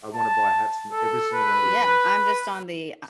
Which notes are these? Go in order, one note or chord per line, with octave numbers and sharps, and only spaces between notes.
A5
A4
B4